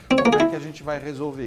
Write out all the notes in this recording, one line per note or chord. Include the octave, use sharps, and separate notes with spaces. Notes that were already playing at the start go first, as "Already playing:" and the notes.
C4
C#5
A#3
G#4
E4